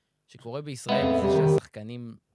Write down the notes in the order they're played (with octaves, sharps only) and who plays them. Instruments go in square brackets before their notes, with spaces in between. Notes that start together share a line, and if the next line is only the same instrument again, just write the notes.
[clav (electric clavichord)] C#3 B3 [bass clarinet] G#3 [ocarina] E5
[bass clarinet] F2
[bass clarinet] G3 [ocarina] G4
[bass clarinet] D#3